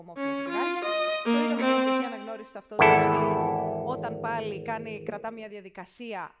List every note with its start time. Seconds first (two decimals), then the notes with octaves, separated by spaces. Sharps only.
0.17 C#4
0.49 F4
0.85 D#5
1.25 A#3
1.60 C4
2.79 G#1 E2 B3 E4 A4